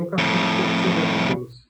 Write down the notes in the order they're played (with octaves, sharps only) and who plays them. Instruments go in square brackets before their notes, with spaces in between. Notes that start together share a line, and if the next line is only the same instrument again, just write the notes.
[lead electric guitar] F2 A2